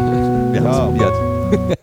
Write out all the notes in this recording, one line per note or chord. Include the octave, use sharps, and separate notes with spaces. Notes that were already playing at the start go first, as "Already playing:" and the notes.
Already playing: B2 B3 F#4 F#5
B3
A3
D#3
E2
A2 C#5 C#6
B3
F#3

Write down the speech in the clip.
wir haben es Ja. probiert.